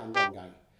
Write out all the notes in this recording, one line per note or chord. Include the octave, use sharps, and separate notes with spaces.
G4